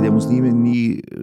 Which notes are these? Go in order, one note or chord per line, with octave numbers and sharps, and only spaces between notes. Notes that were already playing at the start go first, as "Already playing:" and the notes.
Already playing: D#3 A3 C4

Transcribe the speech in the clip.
der Muslime nie